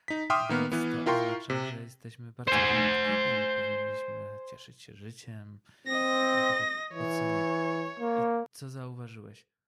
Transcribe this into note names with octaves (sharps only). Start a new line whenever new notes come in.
D#4 B6
E5 G5 C6 D6 D#6 F6
D#3 A#3 B3
E3 B3
E4 F4 A#4 G5 C6 C#6
C3
C5 G#5
C4 D#5 A#6
E3 C#5
A#3